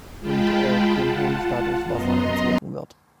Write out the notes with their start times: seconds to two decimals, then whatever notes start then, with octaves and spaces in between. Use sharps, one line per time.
0.20 G#3 F4 G5 A5 B5
1.01 F4 F#5 A5
1.89 F#2 B3 D#5 A#5 C6